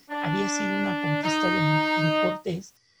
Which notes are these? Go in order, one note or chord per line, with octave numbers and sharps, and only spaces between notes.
D4
D#4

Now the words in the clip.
había sido una conquista de Martín Cortés,